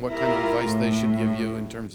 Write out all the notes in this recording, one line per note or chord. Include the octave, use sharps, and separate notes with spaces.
E4 F4 G4 A#4
A2